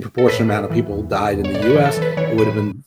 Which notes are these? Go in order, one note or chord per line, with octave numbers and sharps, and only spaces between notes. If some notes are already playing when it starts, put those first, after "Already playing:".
A4
A2 B4
A2
E3
E2
D3
E2
C#5
A2 D5
B4
C#5
E3
A4
E3 B4
E3 C#5
A2 B4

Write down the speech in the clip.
proportion amount of people died in the U.S., it would have been